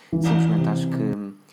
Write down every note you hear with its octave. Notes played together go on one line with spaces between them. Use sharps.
E3
C3